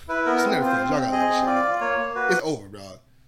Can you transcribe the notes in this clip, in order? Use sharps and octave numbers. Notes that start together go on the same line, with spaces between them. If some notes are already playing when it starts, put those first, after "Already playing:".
E4 B4
B3 A#4
C4
F4
C5
C4
C4
G#4 D#5
C4
F4 D5
F4
A#3 C#5
A#3
F#4 B4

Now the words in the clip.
Snyder fans, y'all gotta let this shit go, man. It's over, dog.